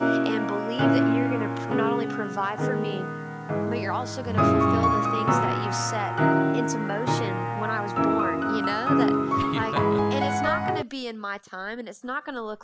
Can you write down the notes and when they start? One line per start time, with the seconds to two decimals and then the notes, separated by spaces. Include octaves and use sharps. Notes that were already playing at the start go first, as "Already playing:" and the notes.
Already playing: B2 A#3 C#4 E4 F#6
0.79 A#2 A#3 C#4 E4 F#6
1.69 C#3 G#3 B3
2.58 D#3 G#3 B3
3.48 G#2 E3 G#3
4.37 A#2 G#3 C#4 E4 D#6
4.60 C#6
4.83 C#6
5.05 D#6
5.27 A#2 F#3 B3 E6
6.17 D#3 F#3 C#4 E4 F#6
7.07 A#2 A#3 D#4
7.96 F#2 E3 A#3 E4 E6
8.19 D#6
8.42 F#6
8.64 E6
8.87 F#2 C#3 E3 G#3 D#6
9.31 C#6
9.76 G#2 E3 G#3 B5
9.99 G#5
10.21 F#5
10.44 D#5
10.67 B2 G#3